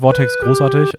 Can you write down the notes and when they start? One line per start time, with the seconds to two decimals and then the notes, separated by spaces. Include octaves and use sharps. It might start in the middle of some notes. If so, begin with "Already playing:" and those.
0.10 B4
0.42 G4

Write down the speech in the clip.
Vortex großartig.